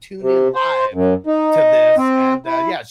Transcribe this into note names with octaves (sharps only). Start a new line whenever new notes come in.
C3
C5
F#2
D#4
C4
E4